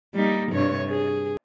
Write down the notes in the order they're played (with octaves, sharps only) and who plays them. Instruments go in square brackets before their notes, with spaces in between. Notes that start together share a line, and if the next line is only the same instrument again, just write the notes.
[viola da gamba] G3 A#3 D#4
G2 C3 C#5
G#4